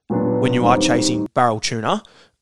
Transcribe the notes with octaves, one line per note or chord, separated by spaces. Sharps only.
A#2 F#3 B3 D4
D#2 D#3 G3 C4 D#4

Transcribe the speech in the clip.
when you are chasing barrel tuna,